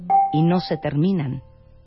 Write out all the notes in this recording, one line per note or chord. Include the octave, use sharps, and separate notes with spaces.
G5